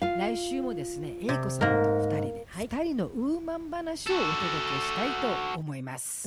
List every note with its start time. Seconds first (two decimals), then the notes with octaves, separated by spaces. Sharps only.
0.02 F4 F5
1.29 C3
1.61 G#2 A#3 A#4
4.07 F#4 A4